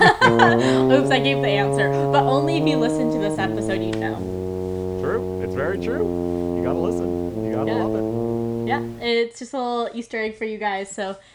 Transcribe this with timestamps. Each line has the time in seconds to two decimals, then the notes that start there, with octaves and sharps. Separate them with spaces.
0.23 A#2
0.62 C3
1.02 C#3
2.59 D#3
3.37 A2
4.16 F#2
5.75 F2
7.32 A2
8.11 A#2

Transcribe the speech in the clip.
Oops, I gave the answer, but only if you listen to this episode, you'd know. true. It's very true. You gotta listen. You gotta Yeah. love it. Yeah, it's just a little Easter egg for you guys, so